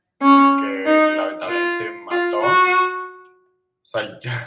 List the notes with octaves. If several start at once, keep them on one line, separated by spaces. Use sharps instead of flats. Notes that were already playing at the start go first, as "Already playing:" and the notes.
C#4
D#4
F4
F4
F#4